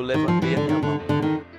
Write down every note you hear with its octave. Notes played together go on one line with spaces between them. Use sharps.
D#3
F3
E3
D3
D#3
D3
D3
D#3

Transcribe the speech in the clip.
levantei a minha mão